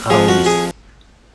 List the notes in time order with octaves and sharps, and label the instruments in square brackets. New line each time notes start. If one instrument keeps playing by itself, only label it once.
[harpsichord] F2 F3 G#4
F#4
G#4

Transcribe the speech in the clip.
қарау емес.